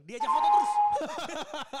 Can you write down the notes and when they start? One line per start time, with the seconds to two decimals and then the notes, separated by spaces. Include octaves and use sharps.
0.20 A5
0.27 C6
0.34 A#5
0.40 G#5